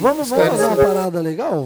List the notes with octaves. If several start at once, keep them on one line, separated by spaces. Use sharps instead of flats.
A#4 D#5
G#4 C#5
G#4 C#5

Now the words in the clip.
Vamos, vamos fazer uma parada legal?